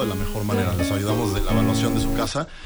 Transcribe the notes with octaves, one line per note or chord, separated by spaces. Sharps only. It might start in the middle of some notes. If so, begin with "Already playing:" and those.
G#3
G3 A#3 B3
G#2
C#4 D5 D#5
D#4 F#4 G4 C5
D#2 A2 C#3 C#4